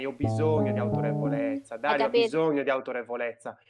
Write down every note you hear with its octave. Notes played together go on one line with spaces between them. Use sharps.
A2
G#3
D3
C#4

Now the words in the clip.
Io ho bisogno di autorevolezza. Dario ha bisogno di autorevolezza.